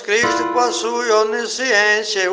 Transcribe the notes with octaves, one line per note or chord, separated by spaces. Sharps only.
E4 F4 D5 F#5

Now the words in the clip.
Cristo possui onisciência,